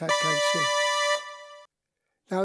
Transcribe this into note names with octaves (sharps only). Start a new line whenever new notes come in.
D5 B5